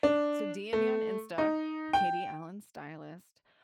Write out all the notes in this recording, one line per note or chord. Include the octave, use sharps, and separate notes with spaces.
D4
A3
D#4
G5